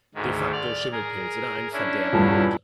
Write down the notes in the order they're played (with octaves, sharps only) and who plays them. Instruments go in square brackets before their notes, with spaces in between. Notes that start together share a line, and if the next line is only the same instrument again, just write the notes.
[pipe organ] D2 G#2 D#3
D5 F6
G#4 A#4
C#4 D4 E4
[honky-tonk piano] A#1 E2 G2